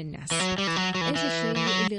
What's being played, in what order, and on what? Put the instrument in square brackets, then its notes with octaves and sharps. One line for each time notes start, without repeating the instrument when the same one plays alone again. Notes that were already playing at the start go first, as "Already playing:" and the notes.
[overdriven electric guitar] E3
F#3
G3
E3
F#3
F#3
E3
E3
E3
F#3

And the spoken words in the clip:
الناس؟ إيش الشيء اللي